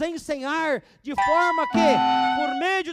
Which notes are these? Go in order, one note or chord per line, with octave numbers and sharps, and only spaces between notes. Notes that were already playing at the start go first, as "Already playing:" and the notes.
G5 B5 A6
A3 C4 F#5 A5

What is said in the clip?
ensinar, de forma que, por meio